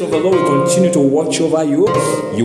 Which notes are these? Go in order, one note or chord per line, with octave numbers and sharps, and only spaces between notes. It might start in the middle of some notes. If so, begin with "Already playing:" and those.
F#3
F3
F3
D#3